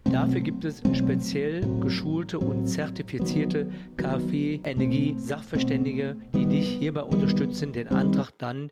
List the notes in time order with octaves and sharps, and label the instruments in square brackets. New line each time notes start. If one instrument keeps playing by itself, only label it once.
[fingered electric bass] B2 F#3 A3 C4
B2 F#3 A3 C4
A2 F#3 C4
A2 F#3 C4
D#3 F#3 B3
D#3 F#3 B3
B2 A3 C4
B2 A3 C4
D#3 G3 B3
D#3 G3 B3
D#3 G3 C4